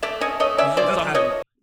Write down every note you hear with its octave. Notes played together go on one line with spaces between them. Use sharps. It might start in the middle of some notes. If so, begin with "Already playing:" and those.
A3 D5 E5
C#4 C#5 D#5
A3 C#5 D#5
C#4 D5 E5
C#4 C5 D5
A3
F3 C#5 D#5